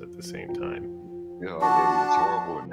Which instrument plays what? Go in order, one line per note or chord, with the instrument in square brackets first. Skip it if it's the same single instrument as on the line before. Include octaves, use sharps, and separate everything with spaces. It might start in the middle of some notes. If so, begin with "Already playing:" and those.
[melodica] D4 F#4 [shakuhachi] A5